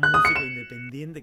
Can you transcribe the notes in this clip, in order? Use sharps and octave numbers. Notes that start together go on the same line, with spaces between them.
F#6
D#6
C#7
E7